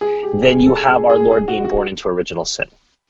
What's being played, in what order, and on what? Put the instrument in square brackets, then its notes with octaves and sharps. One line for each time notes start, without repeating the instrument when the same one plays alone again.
[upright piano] G#4
G4
G#4
A4
G#4
G#4
G#4
F#4
F#4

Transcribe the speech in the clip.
then you have our Lord being born into original sin,